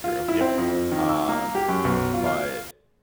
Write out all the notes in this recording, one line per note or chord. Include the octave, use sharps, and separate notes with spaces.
F4
E4
C4
F2
D#3
E6
A#3
G4
F#2
B1
F4
F5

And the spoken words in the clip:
through. Yeah. Um, but